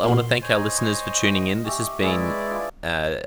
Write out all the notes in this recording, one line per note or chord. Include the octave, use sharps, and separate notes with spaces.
A#2 F#4 C6
C5 C#5 D#5 G#5
C#4 G4 E5
G#3 E4 G#4 B4 D5 E5
D4 F4